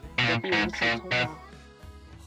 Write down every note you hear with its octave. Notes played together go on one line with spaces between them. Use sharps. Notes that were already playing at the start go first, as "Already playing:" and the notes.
B2
A#2
G#2
A#2
B2